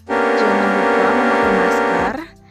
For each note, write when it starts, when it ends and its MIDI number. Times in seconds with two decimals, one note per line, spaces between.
0.09 2.07 58
0.09 2.07 59
0.09 2.07 61
0.09 2.07 62
0.09 2.07 67
0.09 2.07 70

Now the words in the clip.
Jangan lupa memakai masker,